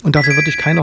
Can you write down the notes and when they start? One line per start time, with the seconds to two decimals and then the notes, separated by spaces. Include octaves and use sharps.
0.17 B6
0.24 G#6
0.31 D7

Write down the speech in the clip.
und dafür würde ich keiner